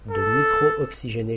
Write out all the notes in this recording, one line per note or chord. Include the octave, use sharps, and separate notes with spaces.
A4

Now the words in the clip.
de micro-oxygéner